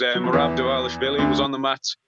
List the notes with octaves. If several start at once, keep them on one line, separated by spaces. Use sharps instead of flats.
F#3
F3
E2 E3
D2 D3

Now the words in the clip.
there. Merab Dvalishvili was on the mat.